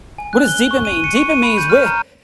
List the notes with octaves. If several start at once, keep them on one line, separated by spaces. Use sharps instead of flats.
G#5
F#6
G7
C#6
D#7
C#7
C#6
D#7
B5
G6
F6
A#5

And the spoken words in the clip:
what does deeper mean? Deeper means where